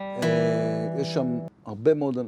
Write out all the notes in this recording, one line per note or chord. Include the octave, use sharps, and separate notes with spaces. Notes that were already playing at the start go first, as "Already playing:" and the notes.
Already playing: G3
E3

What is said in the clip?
אה, יש שם הרבה מאוד...